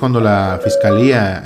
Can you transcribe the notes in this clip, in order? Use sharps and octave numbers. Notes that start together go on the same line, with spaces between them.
D#5
B4
C#5
D6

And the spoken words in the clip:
cuando la fiscalía,